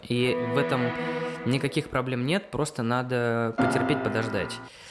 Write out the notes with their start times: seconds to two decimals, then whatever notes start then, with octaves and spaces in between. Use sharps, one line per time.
0.11 E3 B3
3.58 A#1 C3 F5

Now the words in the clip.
И в этом никаких проблем нет, просто надо потерпеть, подождать.